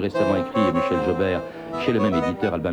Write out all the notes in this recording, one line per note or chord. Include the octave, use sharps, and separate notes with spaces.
E3 C5
C4
C4 C#5
C4 C#5
G#2 C5
C4
E3
E3
B3 E5
D#5
B3
C#5
B3 E5
D#5
G3
F#5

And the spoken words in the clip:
récemment écrit, Michel Jobert, chez le même éditeur Albin